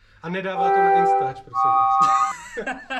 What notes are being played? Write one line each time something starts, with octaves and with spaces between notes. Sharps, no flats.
G4 B4 G5 E6
G5 C#6 D#6